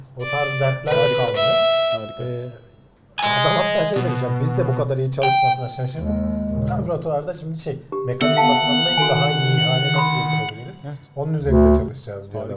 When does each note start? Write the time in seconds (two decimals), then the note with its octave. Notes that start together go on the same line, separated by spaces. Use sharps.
0.22 D5
0.87 B4
1.36 E5
3.19 D#5 G#5
3.96 B2
5.23 G5
5.97 D#2 G#3
6.48 D#2 A#2 C#3
7.92 G4
8.21 B3 A4 E5 F#5 E6
8.37 F5 A5
8.97 D#3 F#4 A4 G#5
9.94 B5 C6 D#6
11.44 D2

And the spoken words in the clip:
o tarz dertler de Harika. kalmıyor. Harika. E, adam hatta şey demiş yani biz de bu kadar iyi çalışmasına şaşırdık. Laboratuvarda şimdi şey mekanizmasını anlayıp daha iyi hale nasıl getirebiliriz? Evet. Onun üzerinde çalışacağız diyor Harika.